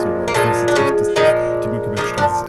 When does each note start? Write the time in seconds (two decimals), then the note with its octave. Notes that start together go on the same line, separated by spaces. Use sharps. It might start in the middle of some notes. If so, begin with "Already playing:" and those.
Already playing: A#2 F3 G#3
0.28 A#3
0.34 A#2 F3 G#3 A3
0.68 D4
0.75 C#3 C#4
1.16 A#2 D#3 F3 G#3 D#4
1.96 A#2 D#3 F3 G#3 D#4
2.18 D3 D4